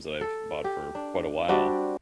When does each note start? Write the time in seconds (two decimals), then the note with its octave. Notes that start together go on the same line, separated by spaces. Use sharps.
0.21 A4
0.64 G4
0.95 D4
1.49 G3 C4 D4 F#4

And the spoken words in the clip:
that I've bought for quite a while.